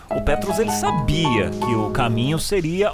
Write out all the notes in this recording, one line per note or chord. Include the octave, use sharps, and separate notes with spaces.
G#2 E5
D#5 F#5
G#2
E5 G#5
G#2
F#5 A5
D#3 G#5 B5
F#3
A5 C#6
G#2
F#3 A5 C#6
G#2
G#2